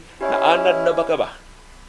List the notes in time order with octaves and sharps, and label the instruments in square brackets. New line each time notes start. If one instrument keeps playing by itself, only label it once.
[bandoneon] C#4 E4 [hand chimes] G4 C#5 D#5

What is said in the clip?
naanad na ba ka ba?